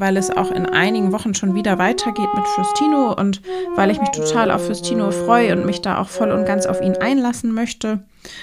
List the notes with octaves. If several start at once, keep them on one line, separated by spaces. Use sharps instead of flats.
F#4
F4
F4
F#4
G#4
G#4
F#4
F4
D#4
C#4
D#3
F#3
F3
F3
F#3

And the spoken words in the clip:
weil es auch in einigen Wochen schon wieder weitergeht mit Fürstino und weil ich mich total auf Fürstino freue und mich da auch voll und ganz auf ihn einlassen möchte.